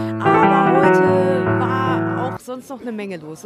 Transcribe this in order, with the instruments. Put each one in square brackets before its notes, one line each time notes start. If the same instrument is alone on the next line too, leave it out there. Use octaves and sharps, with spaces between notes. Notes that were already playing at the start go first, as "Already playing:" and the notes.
Already playing: [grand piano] A2
E3 G4
A4
G3 G4
E3 F#4
G4
F#3 F#4
A2
A2
E3